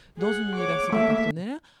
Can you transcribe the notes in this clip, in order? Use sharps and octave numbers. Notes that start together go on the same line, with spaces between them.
G#4 F#5
C#5 D6
A3 A#3 E5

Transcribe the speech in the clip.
dans une université partenaire